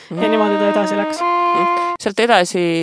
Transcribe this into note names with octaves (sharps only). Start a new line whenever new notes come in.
D#4
F4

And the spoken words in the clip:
-hmm. ja niimoodi ta edasi läks mm. sealt edasi